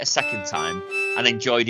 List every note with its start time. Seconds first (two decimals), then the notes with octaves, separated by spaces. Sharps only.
0.19 D4 E6
0.55 G4 D6
0.91 G4 E6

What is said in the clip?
a second time and enjoyed